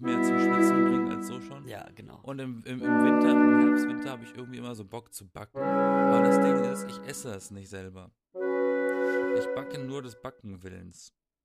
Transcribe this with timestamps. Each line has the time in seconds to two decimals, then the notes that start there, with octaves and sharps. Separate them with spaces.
0.01 B2 G3 B3 E4
2.79 B2 A#3 D4
5.56 C#3 G3 C#4 E4 B4
8.35 F#3 C#4 F#4 B4